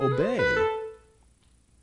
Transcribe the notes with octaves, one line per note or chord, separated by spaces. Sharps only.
G#4
B4
C5
B4
A4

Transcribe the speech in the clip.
obey.